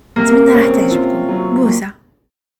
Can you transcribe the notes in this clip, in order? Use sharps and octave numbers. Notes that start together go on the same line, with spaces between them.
C3 A#3
C4 C#4
F4
F#3
A#2